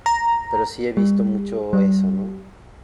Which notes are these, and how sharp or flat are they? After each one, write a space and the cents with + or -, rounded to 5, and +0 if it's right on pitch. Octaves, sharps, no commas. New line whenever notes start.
A#5 +0
G3 +35
G3 -25